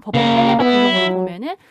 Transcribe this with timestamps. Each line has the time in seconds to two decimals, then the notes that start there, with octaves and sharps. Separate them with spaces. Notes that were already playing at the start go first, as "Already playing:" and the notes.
0.14 C#3 A#3 A#4
0.60 B3 E4
0.93 F#3